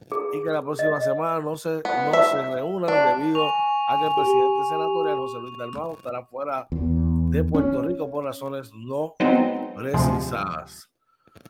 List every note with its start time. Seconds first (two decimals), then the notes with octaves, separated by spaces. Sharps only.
0.12 G#4
0.79 D#5
1.85 B3
2.13 E5
2.88 D4
3.35 G#5 C#6 F7
4.17 G4
6.72 E2
7.55 C#4
9.20 F#3 G#3 B3 C4 D#4
9.94 D2 C3 F3 G#3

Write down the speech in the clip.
y que la próxima semana no se, no se reúnan debido a que el presidente senatorial José Luis Dalmau estará fuera de Puerto Rico por razones no precisadas.